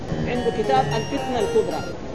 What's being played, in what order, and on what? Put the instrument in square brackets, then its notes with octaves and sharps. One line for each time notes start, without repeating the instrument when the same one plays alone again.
[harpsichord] D#2
F#3
G#3
D3
A#5
C4
A#4
F5